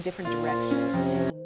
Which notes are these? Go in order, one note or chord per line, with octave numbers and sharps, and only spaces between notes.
A#2 F4
F4
C#4
F2 C3